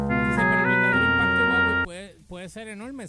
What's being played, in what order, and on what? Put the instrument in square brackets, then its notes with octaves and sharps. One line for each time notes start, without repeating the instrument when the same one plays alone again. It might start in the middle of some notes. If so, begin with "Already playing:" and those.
Already playing: [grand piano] C#2
[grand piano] B2 [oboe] F4
[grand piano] F#3 [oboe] G#4
[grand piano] B2 [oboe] B4
[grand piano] F2 [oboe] A#4
[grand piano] F#3
F2